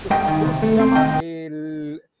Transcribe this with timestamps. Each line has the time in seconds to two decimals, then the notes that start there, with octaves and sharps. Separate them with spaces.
0.10 G2 D#5 G5
0.27 D#3
0.44 C3
0.62 A3
0.79 C4
0.95 D#3 D#5 G5